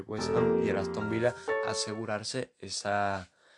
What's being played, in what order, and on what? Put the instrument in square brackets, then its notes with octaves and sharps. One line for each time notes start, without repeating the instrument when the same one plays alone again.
[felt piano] E1 [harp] G4 A4 D7
[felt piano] F2 A#3 [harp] G4 G#4
[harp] A#5 F6
[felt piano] A4 C#5 A6